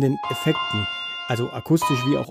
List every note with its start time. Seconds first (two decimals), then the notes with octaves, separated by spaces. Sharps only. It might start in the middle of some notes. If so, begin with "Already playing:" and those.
Already playing: G#5
0.23 F5 C6
0.55 C6
1.81 D#5 B5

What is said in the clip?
den Effekten, also akustisch wie auch